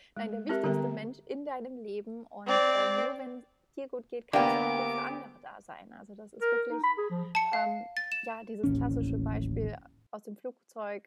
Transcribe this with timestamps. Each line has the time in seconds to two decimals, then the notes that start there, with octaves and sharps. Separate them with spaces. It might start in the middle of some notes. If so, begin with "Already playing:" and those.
0.17 G#3
0.49 C4 G4 A#4 E5
0.64 D3 G3 B3 G4 A#4 A#5
2.47 C4 D5
4.33 D2 A#3 B3 D4 G4 G5 D6
6.42 A#4
6.71 D#4
6.84 B5
6.98 G#4
7.10 F3
7.35 A5 C#7
7.53 F5
7.97 A6
8.12 E7
8.64 D1 A1 D#2 C#4